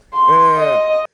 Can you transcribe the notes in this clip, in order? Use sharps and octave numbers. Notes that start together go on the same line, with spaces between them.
C6
D#5